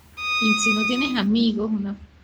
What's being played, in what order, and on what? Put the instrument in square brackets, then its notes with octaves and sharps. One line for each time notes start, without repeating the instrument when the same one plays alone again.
[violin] D#6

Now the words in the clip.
Y si no tienes amigos, un